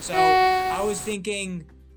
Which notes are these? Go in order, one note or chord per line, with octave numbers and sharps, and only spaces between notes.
F#4